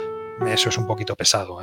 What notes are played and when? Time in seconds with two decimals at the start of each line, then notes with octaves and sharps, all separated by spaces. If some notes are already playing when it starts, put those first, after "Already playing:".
Already playing: A4
0.41 F#4